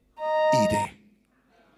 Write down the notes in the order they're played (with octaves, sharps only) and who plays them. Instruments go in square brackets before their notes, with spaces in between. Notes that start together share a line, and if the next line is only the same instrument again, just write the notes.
[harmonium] D#5 [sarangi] A#5